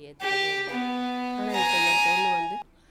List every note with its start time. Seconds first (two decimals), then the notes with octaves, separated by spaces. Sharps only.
0.22 G4
0.70 B3
1.53 G#5 A#5